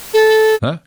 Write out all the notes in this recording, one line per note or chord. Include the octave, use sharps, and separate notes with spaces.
A4